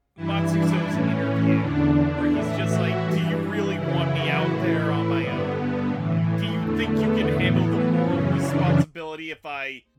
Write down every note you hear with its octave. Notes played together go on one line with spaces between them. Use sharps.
G2 E3 E4
D4
A2 E3 C#4
E2 D3 D4
A2 E3 E4
F#4
G2 E3
F#2 C#3 E3 E4
F#4
A2 E3 E4
G2 D3 B3
A2 E3
E2 D3 A3
B3
A2 E3 B3
F#2 C#3 E3 C#4
D4